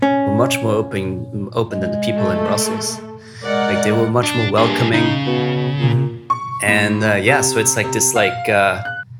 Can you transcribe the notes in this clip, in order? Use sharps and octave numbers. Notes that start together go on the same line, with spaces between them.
C#4
G#3
A3 A4
G#3 A#4 D5 F#5
D4
G2 A#3 G#4
C#3 D#4
B2
A#2
C#6
A2
C3
C3
F5
F#6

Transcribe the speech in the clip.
were much more open open than the people in Brussels. Like they were much more welcoming. Mm-hmm. And uh, yeah, so it's like this like uh,